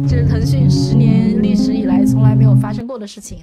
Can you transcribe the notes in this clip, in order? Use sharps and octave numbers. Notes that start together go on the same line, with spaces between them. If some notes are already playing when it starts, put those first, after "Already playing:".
Already playing: C#3
F2
F2
C#3
F#3
C#3
A3
F#3
G#3
G#3
C4
C4
G#3
C3
C3
G#3